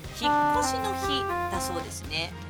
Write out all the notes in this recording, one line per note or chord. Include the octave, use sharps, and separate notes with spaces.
D4
C4
G4
F4
C4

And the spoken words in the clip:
引っ越しの日だそうですね。